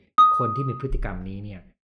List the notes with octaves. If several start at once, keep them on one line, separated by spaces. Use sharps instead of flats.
D#6